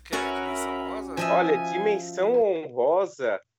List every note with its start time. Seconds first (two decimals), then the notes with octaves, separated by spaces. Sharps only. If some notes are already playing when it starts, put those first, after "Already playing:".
0.12 C#4 F#4 A#4 E5 F#5 B5
1.17 F3 D#5 E5 G#5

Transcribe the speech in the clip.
quer? Dimensão rosa? Olha, Dimensão Honrosa,